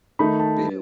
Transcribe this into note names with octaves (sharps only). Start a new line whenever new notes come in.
D#3 A3 D#4 B5
A5